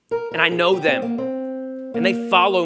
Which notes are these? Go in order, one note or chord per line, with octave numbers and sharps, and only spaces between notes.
A#4
A#4
G#4
G4
C4
A#3
C4
A#3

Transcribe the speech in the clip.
and I know them, and they follow